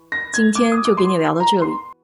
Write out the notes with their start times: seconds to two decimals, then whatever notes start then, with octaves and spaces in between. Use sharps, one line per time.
0.12 A#6
0.34 G#6
0.55 D6
0.72 D#6
0.85 D6
0.97 C6
1.40 A#5
1.62 C6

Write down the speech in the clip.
今天就给你聊到这里。